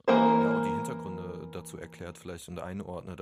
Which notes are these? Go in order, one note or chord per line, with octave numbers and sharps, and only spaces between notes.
E3 A#3 A#4 C5